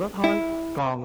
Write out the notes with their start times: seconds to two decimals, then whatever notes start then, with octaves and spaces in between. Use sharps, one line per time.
0.24 E4